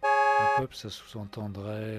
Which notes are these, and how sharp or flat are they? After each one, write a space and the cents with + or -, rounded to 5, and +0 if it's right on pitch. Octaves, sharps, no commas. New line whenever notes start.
G#4 +0 C#5 +0 G#5 +25